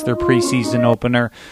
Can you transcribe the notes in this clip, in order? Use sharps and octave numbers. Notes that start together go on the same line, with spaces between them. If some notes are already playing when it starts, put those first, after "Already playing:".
Already playing: D#4
F4
C#4 C#6
D#4
D#5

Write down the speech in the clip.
their preseason opener,